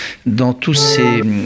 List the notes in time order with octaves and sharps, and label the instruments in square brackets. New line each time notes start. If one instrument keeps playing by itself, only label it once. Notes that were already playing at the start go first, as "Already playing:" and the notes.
[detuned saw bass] C#3 [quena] A4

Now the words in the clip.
dans tous ces